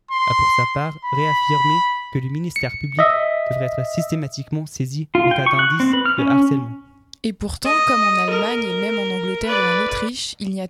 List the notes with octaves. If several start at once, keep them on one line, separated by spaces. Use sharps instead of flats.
C6
B5
C#7
D#5 E5
F4
G5
C#6
F#6
C4
B4
F6
C#4
D#5
A#4
B4 D5